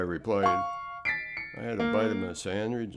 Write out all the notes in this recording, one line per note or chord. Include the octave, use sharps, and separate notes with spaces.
F5 C#6
A6 B6 C7 D7
C#7
A#3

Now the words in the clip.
replied. I had a bite of my sandwich